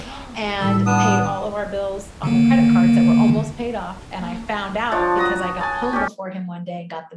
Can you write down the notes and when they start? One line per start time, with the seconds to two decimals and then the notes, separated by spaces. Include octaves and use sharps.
0.61 A2 D#3 G3 A4 E6
0.86 B3 D4 D#6
2.23 D3 D#3 A#3
4.91 F3 D4 C#5 A5
5.17 F#4 A#5 D#6
5.61 G#5 A5
5.93 C#4 D4 G4